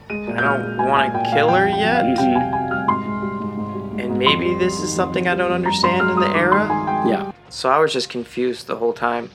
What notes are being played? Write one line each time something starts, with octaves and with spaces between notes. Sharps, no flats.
G#3 D#7
A#2
G6
G#3 F6
G#3
G#3 G#5
A#2 G#5
A#2 G5
A#2 F5
F2 G5
G3
G5
F2
F5
F2
G3 G5
C3 G#5
C3 G#5
G3 F6
G#2 C6
G#2
G3
G#2
G#2
G3
G#2
G#2
F2 C6
G3
G3
D#3
F2
F2
G3
F2
G2 A#5
G2 C6
G#3 F6
G2 D#6
D#3 D6
G#3 C6
D#3 G#5
G#3 G5
G3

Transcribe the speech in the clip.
I don't want to kill her yet. Mhm. And maybe this is something I don't understand in the era. Yeah, So I was just confused the whole time.